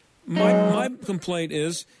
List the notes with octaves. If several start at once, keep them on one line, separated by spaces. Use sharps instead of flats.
F#3 G#3 D#4